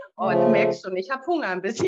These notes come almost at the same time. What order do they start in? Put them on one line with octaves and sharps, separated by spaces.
A3 C#3 F3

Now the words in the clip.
Oh, du merkst schon, ich habe Hunger ein bisschen.